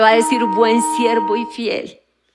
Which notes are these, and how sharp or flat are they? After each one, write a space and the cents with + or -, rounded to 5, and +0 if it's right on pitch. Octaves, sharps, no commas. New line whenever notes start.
D#4 +5